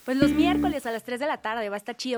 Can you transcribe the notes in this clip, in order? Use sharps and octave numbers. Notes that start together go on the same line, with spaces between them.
D2 D4